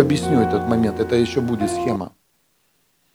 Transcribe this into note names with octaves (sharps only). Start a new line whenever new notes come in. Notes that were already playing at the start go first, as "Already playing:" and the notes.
Already playing: F2 F3 A#3
F#4
F4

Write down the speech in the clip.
объясню этот момент. Это еще будет схема.